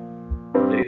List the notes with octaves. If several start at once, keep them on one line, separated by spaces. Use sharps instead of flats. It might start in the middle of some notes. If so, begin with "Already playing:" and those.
Already playing: A#2 F3
G2 G3 C4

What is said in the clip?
Dari